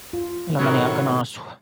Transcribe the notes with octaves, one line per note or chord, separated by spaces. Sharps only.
F4
A2 C3 D#3 F#3 B3 A#4 C#5